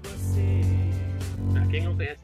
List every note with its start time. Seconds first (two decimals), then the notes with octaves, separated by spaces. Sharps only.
0.12 F#1
1.35 F#1